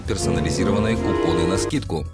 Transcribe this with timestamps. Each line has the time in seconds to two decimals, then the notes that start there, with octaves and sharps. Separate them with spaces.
0.16 A#2 C#3 A3 B3 F4
0.51 C3 A3 A#3 C4
1.00 D4 E4 F4 G#4 A#4